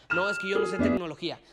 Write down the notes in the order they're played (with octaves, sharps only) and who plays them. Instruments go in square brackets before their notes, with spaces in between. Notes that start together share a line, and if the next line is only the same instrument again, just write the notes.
[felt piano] F6 E7
G#4
[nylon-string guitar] B3 D4 E5